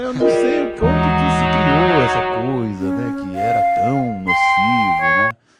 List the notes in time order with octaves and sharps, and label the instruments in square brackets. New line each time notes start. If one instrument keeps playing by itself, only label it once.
[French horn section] G3 G#3 [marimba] F4 A#4 D#5
[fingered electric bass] D#2 E3 G#3 [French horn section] F#3 [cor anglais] D#4
[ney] C#4
F5
[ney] G5 [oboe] C6
[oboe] C#5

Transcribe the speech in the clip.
É, eu não sei onde que se criou essa coisa, né? Que era tão nocivo, né?